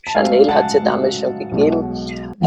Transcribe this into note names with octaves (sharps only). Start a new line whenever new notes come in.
A5
G#2 F#3 A3 F5 G#5
F#5 A5
G#2 F#3 A3
B1 B2 G#3